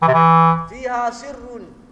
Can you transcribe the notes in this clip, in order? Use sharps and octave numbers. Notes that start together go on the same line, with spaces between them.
E3
C3
E3